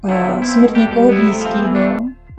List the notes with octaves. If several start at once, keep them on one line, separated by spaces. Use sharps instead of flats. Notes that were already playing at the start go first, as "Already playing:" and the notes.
D3 F3 A3 E4
C3 B3
F3 C4 E4
B2 A3
G3 D4 G4
B2 G3
B3 E4
C3 A3
F3 C4
E3 B3
A3 D4